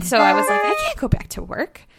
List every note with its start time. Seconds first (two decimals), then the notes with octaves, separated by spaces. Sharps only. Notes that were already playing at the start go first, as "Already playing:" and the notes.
0.18 D4 F5
0.33 C5
0.47 G#4 D5
0.62 D#5